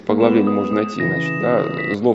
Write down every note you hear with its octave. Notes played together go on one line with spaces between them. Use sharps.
A#3
G#3 B3 E7
D#6
D#6
C#3 E3 A#6
E7
D#6
B6